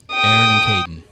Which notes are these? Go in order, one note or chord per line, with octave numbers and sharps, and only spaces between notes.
G5 D#6